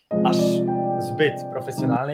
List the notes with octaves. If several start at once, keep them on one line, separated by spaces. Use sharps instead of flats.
C3 F3 G#3 D#5
D5
G5
C3 D#3 G3